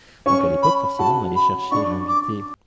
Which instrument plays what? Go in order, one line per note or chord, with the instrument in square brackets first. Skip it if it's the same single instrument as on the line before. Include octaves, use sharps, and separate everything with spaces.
[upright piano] C#4 C#5 [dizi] C#6
[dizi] B5
[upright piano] F#4 F#5 [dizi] A5
[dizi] B5
[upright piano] D4 D5 [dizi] C#6
[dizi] D6